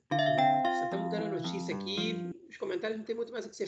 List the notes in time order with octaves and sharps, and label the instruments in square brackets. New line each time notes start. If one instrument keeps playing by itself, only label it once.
[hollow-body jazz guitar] D3 [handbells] F5
[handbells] E5
F5
[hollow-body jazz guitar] C4 [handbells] G5
[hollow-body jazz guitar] F4 [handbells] F5
[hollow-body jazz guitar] F2
E3
F2
G2
F3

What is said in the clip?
Enfim, só estamos dando a notícia aqui, os comentários não tem muito mais o que ser